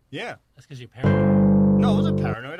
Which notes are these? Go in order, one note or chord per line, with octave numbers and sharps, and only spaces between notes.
G1 C5